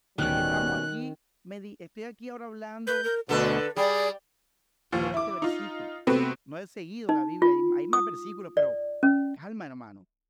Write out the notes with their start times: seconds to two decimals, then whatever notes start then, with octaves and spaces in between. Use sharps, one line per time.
0.18 D1 B2 D#3 G3 C#4 F#6
2.87 B4 G6
3.04 A#4
3.29 D2 B2 D3 A4 B4
3.76 G3 G#4 D5
4.92 D#2 A#2 F3
5.14 E4 D6
5.42 D#4 F4
6.07 C3 A3 B3 C4 F#4 B4
7.09 D#4
7.42 F4
7.93 D#6
8.57 D5
9.03 C#4